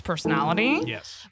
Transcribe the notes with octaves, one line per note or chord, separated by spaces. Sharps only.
D#3 E3 A3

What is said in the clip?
personality, yes,